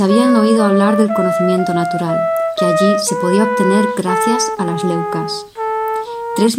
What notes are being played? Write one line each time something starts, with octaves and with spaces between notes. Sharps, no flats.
C#5
D5
E5
F5
E5
D#5
B4
A4
G#4
A4
A#4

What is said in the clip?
habían oído hablar del conocimiento natural, que allí se podía obtener gracias a las leucas. Tres